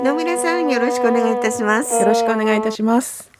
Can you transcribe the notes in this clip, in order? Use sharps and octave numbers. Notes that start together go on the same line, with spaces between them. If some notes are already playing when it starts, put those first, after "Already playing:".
Already playing: B3
A#3
A3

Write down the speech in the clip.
野村さんよろしくお願いいたします。よろしくお願いいたします。